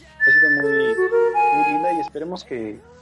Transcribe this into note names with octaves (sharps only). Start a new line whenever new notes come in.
A6
A4
F#4
A#4
G#5
G#5